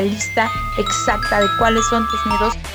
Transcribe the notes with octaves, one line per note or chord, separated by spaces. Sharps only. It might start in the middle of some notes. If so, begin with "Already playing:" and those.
C7
D#6
E6
G#6
E6
D6
D6
A#5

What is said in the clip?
lista exacta de cuáles son tus miedos